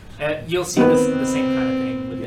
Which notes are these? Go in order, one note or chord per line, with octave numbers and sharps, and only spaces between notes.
D#3 B3 C4 B4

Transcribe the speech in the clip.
uh, you'll see this the same kind of thing with Yeah.